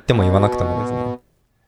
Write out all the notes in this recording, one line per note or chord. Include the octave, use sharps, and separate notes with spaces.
B2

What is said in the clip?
っても言わなくてもですね。